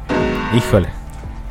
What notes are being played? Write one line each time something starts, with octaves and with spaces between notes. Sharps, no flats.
G2 B2 D#3 F#3 G#3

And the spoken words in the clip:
Híjole.